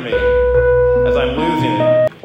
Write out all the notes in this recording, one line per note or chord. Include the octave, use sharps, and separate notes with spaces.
B1 B4
B1
B2 B4
B1
B3
B3
B3 D#4
B2
B3 D#5